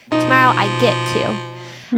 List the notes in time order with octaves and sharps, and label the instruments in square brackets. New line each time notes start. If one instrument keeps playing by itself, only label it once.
[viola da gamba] B2 [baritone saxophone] F3 [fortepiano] D#4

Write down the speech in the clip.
tomorrow I get to. Mm-hmm.